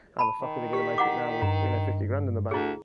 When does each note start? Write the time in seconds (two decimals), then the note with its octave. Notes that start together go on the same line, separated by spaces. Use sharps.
0.19 A5 B5
0.41 D#3
0.73 G4 B6
0.98 E4 F#5 D6
1.42 G2 A#5
2.51 D2 E4 G#4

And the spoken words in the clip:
How the fuck are they going to make it now with you know fifty grand in the bank?